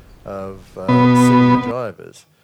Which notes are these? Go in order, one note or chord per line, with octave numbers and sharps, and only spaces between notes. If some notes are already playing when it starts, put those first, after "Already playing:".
B2 B3